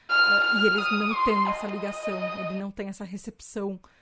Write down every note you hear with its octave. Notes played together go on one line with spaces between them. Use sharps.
F6
F6
D#6
C6
D#5